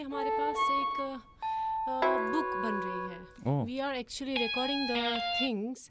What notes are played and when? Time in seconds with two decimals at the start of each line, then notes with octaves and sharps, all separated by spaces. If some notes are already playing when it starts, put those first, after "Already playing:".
0.13 A4
0.57 C#6
1.42 A5
2.02 E4 F#4 B4 C#5
4.36 G#5
4.95 A#3
5.16 F5